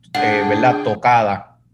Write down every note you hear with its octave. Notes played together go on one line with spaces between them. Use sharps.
D3 D4 F4 G#4 F#5 G5